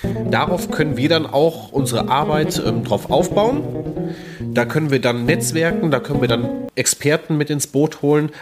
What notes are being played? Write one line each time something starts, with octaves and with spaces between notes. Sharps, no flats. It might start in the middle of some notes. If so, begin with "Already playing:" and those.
A#2 F3 G3
A3
F#3 G#3
G3 A3
G#3 A#3
A3 B3
B3 C#4
A2
B2 A#3 C4
G#3 A#3
G#3
F3 G3
E3 F#3
D#3 F3
B2 D#3 F3
E3 F#3
E3 F#3
D3 E3
D3
B2 D#3
D3
D#3
D#3 F3
E3 F#3
A#2
B2 G#3 A#3
G#3 A#3
B2 A3 B3
A#3 C4
B3 C#4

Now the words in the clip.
Darauf können wir dann auch unsere Arbeit ähm, drauf aufbauen da können wir dann Netzwerken, da können wir dann Experten mit ins Boot holen.